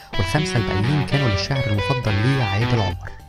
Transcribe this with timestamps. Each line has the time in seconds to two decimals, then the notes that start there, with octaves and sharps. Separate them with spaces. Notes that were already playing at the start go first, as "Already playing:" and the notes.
0.14 E4
0.38 F#3
0.84 F#2
1.12 G3
1.56 C#5
1.78 B4
2.06 A2
2.40 G4
2.61 B2
2.77 A4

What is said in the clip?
والخمسة الباقيين كانوا للشاعر المفضل ليه عادل عمر